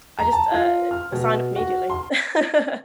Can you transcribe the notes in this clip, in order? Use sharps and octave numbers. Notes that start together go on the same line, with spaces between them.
A#5
A5
F4
F6
B2
F#4
C6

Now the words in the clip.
I just uh, signed up immediately.